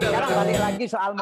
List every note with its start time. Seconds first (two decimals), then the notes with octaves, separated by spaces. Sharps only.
0.01 A2 C#3 E3 F#3 B4
0.26 A#1 D#3 F#3 C4 B4
0.54 G2 E3 B3 A#4 G5 B5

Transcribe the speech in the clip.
Sekarang udah. balik lagi soal balik.